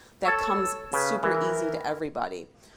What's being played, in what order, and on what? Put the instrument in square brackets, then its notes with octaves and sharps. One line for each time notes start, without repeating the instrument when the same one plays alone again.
[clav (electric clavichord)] A4 C#5 [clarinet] E6
[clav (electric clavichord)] C#3 [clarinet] B4
[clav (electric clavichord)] E3 [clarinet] A#4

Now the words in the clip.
that comes super easy to everybody.